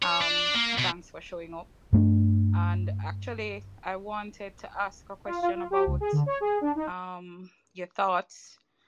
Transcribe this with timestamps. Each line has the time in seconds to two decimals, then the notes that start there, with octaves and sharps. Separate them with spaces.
0.03 C#5
0.22 D4
0.55 A#3
0.78 B2
1.93 G2 A3 B3 D4
5.25 F4
5.42 F4
5.55 F4
5.71 G4
5.86 C#2
6.01 G#4
6.12 D3
6.26 C#5
6.41 G#4
6.61 D4
6.75 D#4